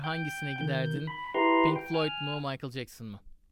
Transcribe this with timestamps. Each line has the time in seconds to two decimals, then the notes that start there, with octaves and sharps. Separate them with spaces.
0.04 G5 G6
0.61 D#3 G6
1.07 B5
1.34 E4 G4 B4 A#5 C6
1.76 G5
1.94 G#5 F6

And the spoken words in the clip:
Hangisine giderdin? Pink Floyd mu, Michael Jackson mı?